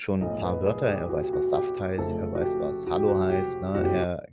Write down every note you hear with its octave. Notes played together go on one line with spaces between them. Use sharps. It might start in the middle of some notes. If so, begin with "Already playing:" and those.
B1 A2 F3 D#5
B4
G#4
G4
F#4
G4
F#4
G4
F1 F2 C#3 F3 A3 A4
F#4
G4
F#4
G4
F#4
G4
F#1 F2 C3 F#4
G4